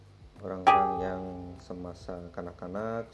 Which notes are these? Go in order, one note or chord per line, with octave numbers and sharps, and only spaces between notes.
G4 G#4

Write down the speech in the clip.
Orang-orang yang semasa kanak-kanak